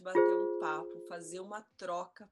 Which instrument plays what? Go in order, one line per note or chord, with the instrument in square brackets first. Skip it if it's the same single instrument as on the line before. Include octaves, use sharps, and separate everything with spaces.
[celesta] F4 G#4 C5